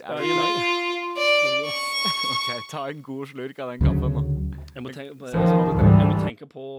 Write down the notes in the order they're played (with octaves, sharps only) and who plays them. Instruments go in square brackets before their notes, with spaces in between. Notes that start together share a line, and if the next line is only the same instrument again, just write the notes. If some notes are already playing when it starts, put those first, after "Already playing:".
[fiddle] F4
D5
C#6
[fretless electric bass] D2 C#3 F#3
[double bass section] D#3 F3
G#1 D2 D3 E3 G3